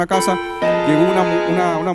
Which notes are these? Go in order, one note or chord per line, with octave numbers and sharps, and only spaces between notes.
F4 A4 G5 B5
F3 G#3 B3 D#5 A5 A#5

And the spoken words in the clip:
la casa, llegó una, una,